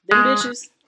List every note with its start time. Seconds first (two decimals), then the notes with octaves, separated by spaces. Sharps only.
0.11 G#3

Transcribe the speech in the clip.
Them bitches,